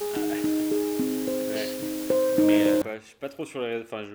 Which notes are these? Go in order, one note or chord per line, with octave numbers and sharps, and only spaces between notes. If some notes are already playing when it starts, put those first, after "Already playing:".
Already playing: G#4
D#4
D#4
G#4
C4
C5
C5
D#4
C5
D#4
C5